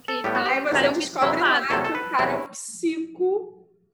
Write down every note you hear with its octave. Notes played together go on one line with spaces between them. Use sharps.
A4
A2 G3 B3 G4
F#4
G4
E2 C3 F#3
E2 C3 F#3 E4
G4
E2 C3 F#3 A4
A4
B4
E2 C3 F#3 E4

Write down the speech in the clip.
que e tal. Aí você é descobre lá que o cara é um psico.